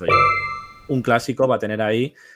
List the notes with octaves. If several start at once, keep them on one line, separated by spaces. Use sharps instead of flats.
G1 D6 E6 C7